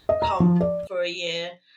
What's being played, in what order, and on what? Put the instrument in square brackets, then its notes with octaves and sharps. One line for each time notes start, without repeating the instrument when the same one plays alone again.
[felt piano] D#5
A#5
F3
D5